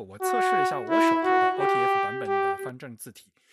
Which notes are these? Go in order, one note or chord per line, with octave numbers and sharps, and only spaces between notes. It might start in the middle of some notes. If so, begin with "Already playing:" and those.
F#4
E4
F#4
G4
G4